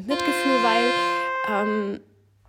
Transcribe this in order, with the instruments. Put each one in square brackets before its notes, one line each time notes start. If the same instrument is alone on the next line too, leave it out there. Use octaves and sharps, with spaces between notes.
[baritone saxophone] F4 [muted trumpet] C5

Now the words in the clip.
Mitgefühl, weil ähm,